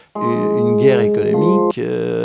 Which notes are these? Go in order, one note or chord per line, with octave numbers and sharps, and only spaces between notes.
G#3
F3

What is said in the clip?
une guerre économique,